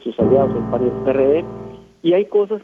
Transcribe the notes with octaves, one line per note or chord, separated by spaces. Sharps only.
A#1 G2 C#3 F#3 A3